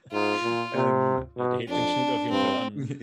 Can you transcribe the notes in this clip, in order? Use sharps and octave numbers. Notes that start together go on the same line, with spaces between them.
G#2 F4
A#2
C3
B2
F2 D4
G2 C4